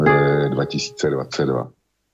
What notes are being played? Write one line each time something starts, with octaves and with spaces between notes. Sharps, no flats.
G#4 D5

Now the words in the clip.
2022.